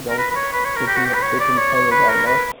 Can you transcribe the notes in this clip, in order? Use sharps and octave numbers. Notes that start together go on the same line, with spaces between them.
A#4
B4
B4
C#5
B4
C#5
A#4
G4
F#4
G4
B4
C#5
D5
C#5
C#5
B4
A#4
B4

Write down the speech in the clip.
donc c'est une, c'est une preuve également